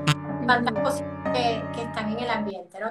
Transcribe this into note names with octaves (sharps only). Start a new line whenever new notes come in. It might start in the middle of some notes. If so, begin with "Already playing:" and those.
Already playing: F#2 D3 D5
F#2 D3
F#2 D3 D5
F#2 D3 D#5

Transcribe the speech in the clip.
tantas cosas que, están en el ambiente, ¿no?